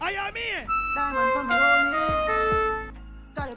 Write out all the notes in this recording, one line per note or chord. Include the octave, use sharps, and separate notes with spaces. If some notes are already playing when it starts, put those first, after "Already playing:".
E6
C5
F5
D#5
A4